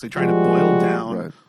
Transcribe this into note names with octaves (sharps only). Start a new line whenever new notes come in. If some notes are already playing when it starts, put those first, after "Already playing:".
F3 G3 G#3 F#4